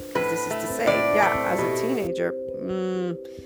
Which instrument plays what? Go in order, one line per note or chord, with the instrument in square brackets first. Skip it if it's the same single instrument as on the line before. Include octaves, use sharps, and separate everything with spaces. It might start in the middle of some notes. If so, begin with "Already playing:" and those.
[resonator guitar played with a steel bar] A2 B4
A3
A2 D5
A3
B2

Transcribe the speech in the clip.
Because this is to say yeah as a teenager mm,